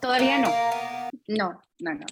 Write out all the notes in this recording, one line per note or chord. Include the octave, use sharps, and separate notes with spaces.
A#3
A#3
B3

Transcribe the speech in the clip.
Todavía no. No, no, no.